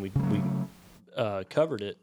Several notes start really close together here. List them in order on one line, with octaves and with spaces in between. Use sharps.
C#3 G3 F#3 A3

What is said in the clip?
We we uh, covered it.